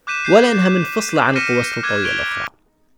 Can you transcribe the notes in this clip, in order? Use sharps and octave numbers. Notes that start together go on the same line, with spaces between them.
D6 F#6 G6 B6 D#7 E7
G6 C7
F6 A#6 B6 C#7 D#7 E7
D6 F6 F#6 G#6 D#7
C#6 G#6 D7 E7 F7 G7